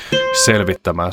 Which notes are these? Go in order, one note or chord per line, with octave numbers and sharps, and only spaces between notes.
C5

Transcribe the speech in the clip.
selvittämään